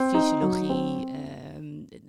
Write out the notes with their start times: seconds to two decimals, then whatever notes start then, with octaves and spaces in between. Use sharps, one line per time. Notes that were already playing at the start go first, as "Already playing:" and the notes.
Already playing: C4
0.14 D#4
0.42 F#3
0.69 C4